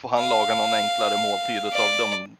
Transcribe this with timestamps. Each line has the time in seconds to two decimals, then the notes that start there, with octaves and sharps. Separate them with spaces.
0.19 F5
1.73 D5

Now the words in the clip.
får han laga någon enklare måltid utav de,